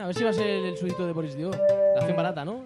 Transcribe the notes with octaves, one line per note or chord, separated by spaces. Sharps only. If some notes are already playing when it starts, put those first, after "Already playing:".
A4
C5
C5
G3
G3
E3